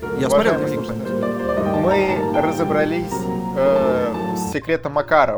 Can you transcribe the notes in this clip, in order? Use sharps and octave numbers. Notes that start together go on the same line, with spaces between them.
F#2 D3 A3 A#4
A#2 A3 C5
A#2 G3 A#3 C5
D5
C5
D5
G2 D#3 G3 D#5
G5
A5
A#5
G2 D#3 G3 A#3 A5
G5
A#2 G3 A#3
C3 F#3 A#3 A#5
F#2 D#3 A3
A5
A5
A2 F#3 A3 A5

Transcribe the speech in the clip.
Я смотрел дневник памяти, да. мы разобрались э, с секретом Макара.